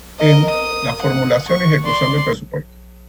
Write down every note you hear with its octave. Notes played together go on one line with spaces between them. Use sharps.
A#4 D#5
D#6
F#5
C#6
D5 C6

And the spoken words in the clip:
en la formulación y ejecución del presupuesto.